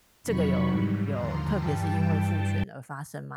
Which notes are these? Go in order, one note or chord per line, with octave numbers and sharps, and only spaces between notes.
F2 C3 D#3 F#3 B5 C#6
G#2 E3 G3
D#2 D3 F3 A#5 C6
G2 E3 G3 G5 A5